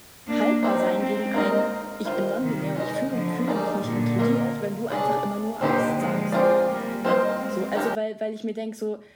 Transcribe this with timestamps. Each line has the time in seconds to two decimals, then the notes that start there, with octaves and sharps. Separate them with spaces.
0.26 A#3 D4
0.63 F3 C4 D#4
0.99 G#3 C4
1.34 A#3 D#4 A#4 D#5
2.05 D#3 A#3 F4 C5
2.41 C3 D#3
2.76 G#3 D#4 A#4 D#5
3.11 D3 F3
3.48 G3 A#3 D#4 G#4 D5
3.83 A#2 D3
4.19 A#3 F4 A#4 D#5
4.90 C3 D4 G#4 D5
5.61 A#2 D3 C4 D#4 G4 C5
5.97 F3 G#3
6.32 C4 F4 G#4 D5
6.68 G3 A#3
7.05 C4 F4 C5 D#5
7.40 G#3 C4
7.75 D#3 G#3 D#4 G4 A#4